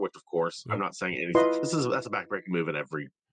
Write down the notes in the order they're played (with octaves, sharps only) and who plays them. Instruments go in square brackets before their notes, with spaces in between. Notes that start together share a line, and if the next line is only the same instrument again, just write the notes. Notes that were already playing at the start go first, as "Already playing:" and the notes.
[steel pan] E4 F4 B4 D#5 C6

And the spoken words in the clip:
Which, of course, I'm not saying anything. This is that's a back-breaking move in every